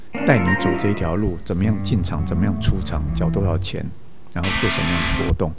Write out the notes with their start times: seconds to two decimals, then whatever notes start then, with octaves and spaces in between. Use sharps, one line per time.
0.15 A#3 C#4 D4
0.31 F4 A4 A#4
0.47 C5 A#5
0.59 G3 C#4 F4
0.72 E3 F4 D#5 E5
1.59 G2
1.94 F1
2.19 F#3
2.35 A3
2.57 A1
2.76 D2
2.89 B1
3.08 E3
3.34 F#1
4.45 C3 A3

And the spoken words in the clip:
带你走这一条路，怎么样进场，怎么样出场，缴多少钱，然后做什么样的活动。